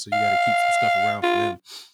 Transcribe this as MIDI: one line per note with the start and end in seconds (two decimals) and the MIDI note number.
0.12 1.17 77
1.23 1.49 65